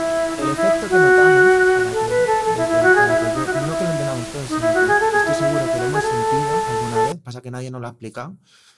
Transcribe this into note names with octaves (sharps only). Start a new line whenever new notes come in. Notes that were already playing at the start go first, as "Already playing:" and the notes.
Already playing: E4
D#4
E4
F#4
A4
B4
A4
A4
E4
E4
F#4
G#4
E4
E4
D#4
F#4
E4
D#4
E4
D#4
E4
F#4
G#4
A4
G#4
E4
E4
E4
E4
F#4
G#4
A4
A4